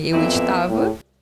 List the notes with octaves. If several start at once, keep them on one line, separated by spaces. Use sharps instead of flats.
F2 A#2 E3 B3 E4
A2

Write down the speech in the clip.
Eu editava,